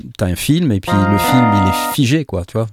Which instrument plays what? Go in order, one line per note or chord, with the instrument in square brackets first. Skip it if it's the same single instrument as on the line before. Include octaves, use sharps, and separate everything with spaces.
[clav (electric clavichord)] F3 [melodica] D#5 F5 A#5
[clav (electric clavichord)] B3 D4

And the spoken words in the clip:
t'as un film et puis le film il est figé quoi, tu vois.